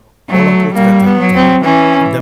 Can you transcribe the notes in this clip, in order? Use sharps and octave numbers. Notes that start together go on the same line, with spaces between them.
F#3 A3
G3 A#3
B3
F#3
C4
E3 C#4